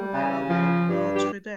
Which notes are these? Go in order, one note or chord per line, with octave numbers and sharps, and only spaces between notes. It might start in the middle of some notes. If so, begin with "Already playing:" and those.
Already playing: G3
C#3
F3
G2
G4